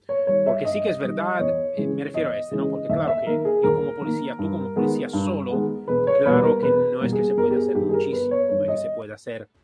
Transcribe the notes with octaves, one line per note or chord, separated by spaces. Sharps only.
C#5
D#3 G3 C#5
E5
G2 D#5
D#3 G3
E2 C#5
C#3 E3 G#3
E2 D#5
C#3 E3 G#3
D#2 E5
E5
D#3 A#3 A#4
G#4
D#2 A#4
D#3 A#3
G2
D#3 G#3 B3
G2
D#3 G#3 B3
E1 B4
C#5
E2 B2 G3 A#3 B4
A#4
E1 B4
E2 B2 G3 A#3
G#4
G1 A#4
G4
G#4
G2 D#3 G4
G#4
A#4
G1 B4
C#5
G2 D#3 C#5
D#5